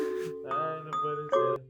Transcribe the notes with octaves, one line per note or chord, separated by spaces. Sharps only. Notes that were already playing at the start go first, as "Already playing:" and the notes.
Already playing: C#4 F#4 A4
D#6
D#6
F#4 A4 C#5 D6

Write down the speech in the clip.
Ay, no puede ser.